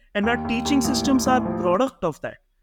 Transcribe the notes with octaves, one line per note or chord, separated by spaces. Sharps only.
D#2
D#2
D#2
A1
A1
A1
F3